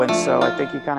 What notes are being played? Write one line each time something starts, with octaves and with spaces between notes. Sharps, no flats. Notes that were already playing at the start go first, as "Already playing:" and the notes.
Already playing: D4
F3 A3
F4